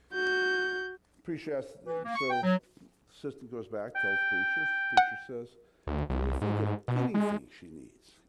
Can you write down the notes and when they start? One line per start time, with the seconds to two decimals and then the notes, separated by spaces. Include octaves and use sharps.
0.14 F#4 G6
1.85 E3
2.04 A#3
2.16 C#6
2.30 G5
2.43 F#3
3.95 G5
4.97 F#5
5.87 D2
6.09 C2
6.41 G#2
6.88 B2
7.14 G#3